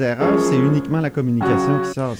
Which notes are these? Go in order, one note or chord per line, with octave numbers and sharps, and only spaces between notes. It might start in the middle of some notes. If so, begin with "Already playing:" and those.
F#2 F3 G#3 C#4 G#4
C#3 F#3 C#4 F#4